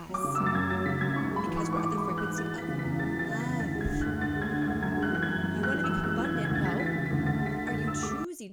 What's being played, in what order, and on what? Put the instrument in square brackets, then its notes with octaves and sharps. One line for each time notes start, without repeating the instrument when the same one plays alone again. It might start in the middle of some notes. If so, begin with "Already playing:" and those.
[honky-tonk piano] F#3 D6
C#3
E6
F#2
A6
F#2 G#6
F#3 A6
C#3 B6
F#2 G#6
G#2 C#6
G#3 B5
E3
C#6
G#2
C#6
G#2 D6
G#3
B5
E3
F#6
G#2
G#3 A6
E3 B6
C#3
B6
E2
G#3 A6
E3
A6
C#3
B6
E2
D2 A6
G#3
G#6
D3
F#6
D2
D2 A6
G#3
G#6
D3
G#6
D2
F#2 G#6
G#3 F#6
E3 F#6
G#6
F#2
F#2
G#3 F#6
E3
E6
F#2
G#3 F#6
E3
G#6
C#3
G#6
D2
A6
G#3 B6
E3 B6
A6
C#3
B6
D2
D2 A6
G#3 B6
D3
A6
D2
D2 E6
G#3 D6